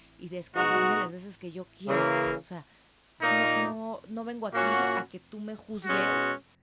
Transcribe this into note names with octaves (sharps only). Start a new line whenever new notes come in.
B2 G#3 D#4 F#4
C#3 E3 A#3
A#2 A#3 D#4
A#2 A#3 C#4 F#4
B2 G#3 C#4 F#4